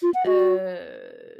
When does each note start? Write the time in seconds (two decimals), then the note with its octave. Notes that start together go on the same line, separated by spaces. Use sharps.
0.03 F4
0.14 F#5
0.26 F#4